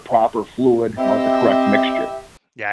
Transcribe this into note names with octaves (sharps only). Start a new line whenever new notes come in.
C4 E4 G4 D#5 E5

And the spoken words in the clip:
proper fluid, know, the correct mixture. Yeah,